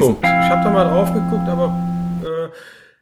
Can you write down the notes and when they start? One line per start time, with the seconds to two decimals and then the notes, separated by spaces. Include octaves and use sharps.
0.23 F3 C4 E4 F5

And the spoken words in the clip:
geguckt. Ich habe da mal drauf geguckt, aber äh,